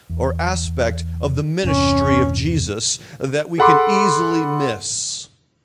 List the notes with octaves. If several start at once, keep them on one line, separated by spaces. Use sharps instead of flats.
E2
G1 E2 C3 C#4
G#4 A4 F#5 B5 C6 D6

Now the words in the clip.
or aspect of the ministry of Jesus that we can easily miss